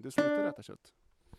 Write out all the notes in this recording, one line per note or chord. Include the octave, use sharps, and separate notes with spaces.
D4